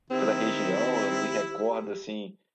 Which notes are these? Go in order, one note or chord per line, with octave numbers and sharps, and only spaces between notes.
D#3 C4 E4 G4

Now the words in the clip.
pela região. Eu me recordo assim